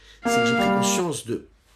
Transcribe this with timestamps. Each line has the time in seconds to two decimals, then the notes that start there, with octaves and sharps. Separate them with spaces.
0.25 A#3 F5
0.58 G3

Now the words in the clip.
c'est que j'ai pris conscience de,